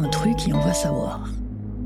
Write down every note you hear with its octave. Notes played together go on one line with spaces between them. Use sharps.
D#3 D4 A#4 B4 G#5
D4 D5 E5 A5 B5